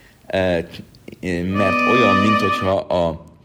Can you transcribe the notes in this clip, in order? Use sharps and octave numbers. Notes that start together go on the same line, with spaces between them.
B3 D5 D#5